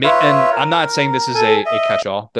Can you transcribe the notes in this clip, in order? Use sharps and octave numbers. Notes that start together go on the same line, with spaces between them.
F4 B4 C#5 E5
A#4
A4 G#5
D#5 E5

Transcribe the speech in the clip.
and I'm not saying this is a, a catch all.